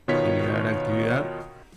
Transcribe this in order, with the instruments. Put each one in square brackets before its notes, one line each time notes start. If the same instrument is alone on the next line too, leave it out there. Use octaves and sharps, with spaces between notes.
[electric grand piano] B2 D#3 B3 F4 C#5 B6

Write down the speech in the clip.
generar actividad